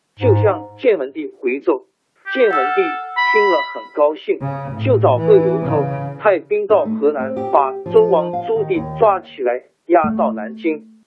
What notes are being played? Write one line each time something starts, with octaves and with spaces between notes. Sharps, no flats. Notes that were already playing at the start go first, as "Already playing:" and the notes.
G#2
G4
A4 F#5 E6 F6
B5
C#3
A2
E3
C#3
D#4
A3
C4
G4
F3
F5
D#3
D#2
A3